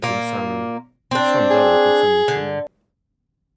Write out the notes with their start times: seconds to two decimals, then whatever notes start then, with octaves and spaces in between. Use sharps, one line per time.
0.02 A#2 A#3
1.11 C4 D4
1.50 G#4
2.28 D3